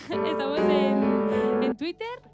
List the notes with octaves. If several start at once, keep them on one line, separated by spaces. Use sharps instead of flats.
G3 A3
F#3 G#3
G3 A3
A3 B3
A#3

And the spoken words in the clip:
estamos en, en Twitter